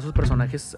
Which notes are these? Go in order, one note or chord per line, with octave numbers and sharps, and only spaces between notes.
A#2
B2
C3